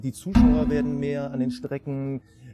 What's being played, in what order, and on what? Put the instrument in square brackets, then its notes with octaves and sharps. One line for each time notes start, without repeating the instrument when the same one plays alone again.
[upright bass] B3